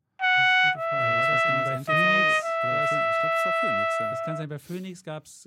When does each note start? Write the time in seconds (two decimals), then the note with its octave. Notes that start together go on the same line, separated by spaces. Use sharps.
0.22 F#5
0.77 E5
1.88 D#5
2.44 E5